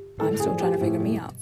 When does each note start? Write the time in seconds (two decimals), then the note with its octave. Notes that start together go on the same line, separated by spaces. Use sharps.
0.19 A2 A4
0.40 G#4
0.50 F3
0.60 G4
0.81 A2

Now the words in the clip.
I'm still trying to figure me out.